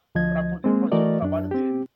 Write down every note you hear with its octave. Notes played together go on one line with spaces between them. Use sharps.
D2 F3 D#5 G#6
G#3 A#3 C4
E3 A3 F#4 A#4 D5 D#5
F#2 D4
C4 G4